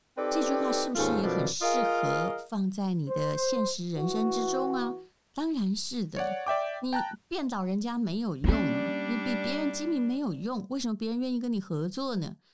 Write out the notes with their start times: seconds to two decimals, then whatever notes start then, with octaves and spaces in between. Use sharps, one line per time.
0.17 C4 D#4 G4 A4 B4 D5
0.96 D#2 G#2 C#4 F4 A4
1.23 F2 B2 D#3 F3 D4 D5
1.62 F4 G#4 A#4 D#5 F5
3.08 C5
3.95 E3 F#4
6.17 C#5 D5 F#5
6.47 D5 E5 G5 D6
6.93 G5 A5 A#5 F#6
8.44 G3 A#3 C#4 D4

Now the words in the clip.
这句话是不是也很适合放在你的现实人生之中啊？当然是的。你辩倒人家没有用嘛，你比别人精明没有用，为什么别人愿意跟你合作呢？